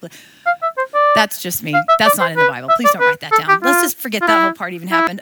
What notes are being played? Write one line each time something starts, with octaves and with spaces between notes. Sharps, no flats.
F5
E5
C5
D5
F5
E5
D5
C5
B4
E5
D5
B4
A4
G4
F4
F4
E4
E4